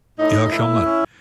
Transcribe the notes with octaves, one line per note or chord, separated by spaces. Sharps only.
A2 D#4
A2 E4
C#4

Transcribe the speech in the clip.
İyi akşamlar.